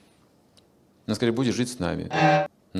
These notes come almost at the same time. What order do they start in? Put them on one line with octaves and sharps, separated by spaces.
B2 E2 D#3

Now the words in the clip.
Он сказали, будешь жить с нами. У